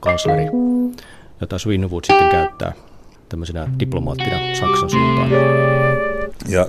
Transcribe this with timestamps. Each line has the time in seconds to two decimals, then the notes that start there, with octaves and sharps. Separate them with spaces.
0.06 D#5 D6 C7
0.25 D#3 G#4 F5
0.53 B3
2.09 G4
3.66 C3
4.21 F#4
4.63 G3 G4 D6
4.93 C3 A3 C6
5.30 G4 G#4 C#5 D5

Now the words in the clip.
kansleri, jota Svinhuvud sitten käyttää tämmöisenä diplomaattina Saksan suuntaan. Ja